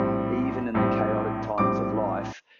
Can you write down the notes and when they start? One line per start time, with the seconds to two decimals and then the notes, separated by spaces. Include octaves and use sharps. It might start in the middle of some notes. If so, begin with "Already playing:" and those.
Already playing: A#1 A2 G3 C4
0.74 A#1 A2 G3 C4
1.58 A#1 A2 G3 C4 D6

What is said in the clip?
even in the chaotic times of life,